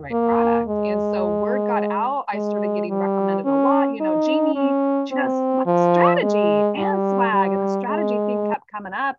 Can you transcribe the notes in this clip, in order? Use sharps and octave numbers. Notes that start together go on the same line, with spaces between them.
A#3
G#3
G#3
G3
C#4
D#4
C#4
C4
F3
G#3
G3
G3
G#3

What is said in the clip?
right product. And so word got out. I started getting recommended a lot. You know jamie she does strategy and swag and the strategy thing kept coming up.